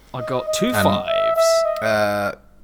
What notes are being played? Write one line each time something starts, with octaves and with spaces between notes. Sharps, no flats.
D#5
D#5
E5
E5
D#5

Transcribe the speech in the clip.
I got two And- fives. Uh,